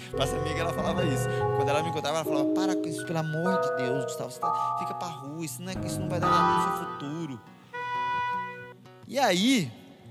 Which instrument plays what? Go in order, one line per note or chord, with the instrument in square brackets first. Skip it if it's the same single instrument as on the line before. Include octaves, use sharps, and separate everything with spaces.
[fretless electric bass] F1 C3 E3 [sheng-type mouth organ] C4 F#4 [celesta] G4 A4 B4
[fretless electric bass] A1 F#3 G3 [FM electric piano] F5 A5 C6
[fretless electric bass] B2 D#3 [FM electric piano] G#4 B4 [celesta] F#6 F7
[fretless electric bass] G#2 B2 [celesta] G#5
[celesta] D#4 F#4 G#4 D#5
F#6
B4 E5 F5 A#5 D#6 F#6
A#4 D#5
F5 G#5 A5 D6 D#6
[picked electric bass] G1 G#2
[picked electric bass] F3 [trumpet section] G4 A4 B4 [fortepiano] D#6
[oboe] B4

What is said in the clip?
Para as amigas ela falava isso. Quando ela me encontrava, ela falava: Para com isso, pelo amor de Deus, Gustavo, você tá... fica para rua, isso não, é... isso não vai dar nada no seu futuro. E aí,